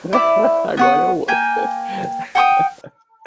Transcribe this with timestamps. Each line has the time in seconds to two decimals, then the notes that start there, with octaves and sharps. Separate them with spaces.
0.13 E4 D5
0.77 B3 F#5 C#6
1.28 A#3 G5 G#5 G6
2.35 F#5 G5 C#6 D#6